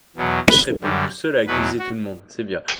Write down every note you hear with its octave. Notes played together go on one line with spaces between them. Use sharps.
E2 B2 F#3
B4
F#2 D3 G3
E2 B2 F#3 B4
F#4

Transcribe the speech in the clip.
Je serai plus tout seul à accuser tout le monde, c'est bien.